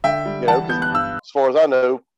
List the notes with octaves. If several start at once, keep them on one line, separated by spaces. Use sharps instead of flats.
D3 E5 G5
G3
E3 F#5 A5
B3 G6
F#6
G2 E6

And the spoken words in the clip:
you know, because as far as I know,